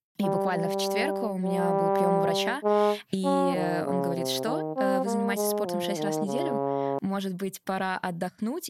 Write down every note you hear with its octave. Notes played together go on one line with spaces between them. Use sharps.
G3
G3
G3
G#3
C#4
D#3
C#3
C3
D#3
C4
A#3
G#3
F3
D#3
C#3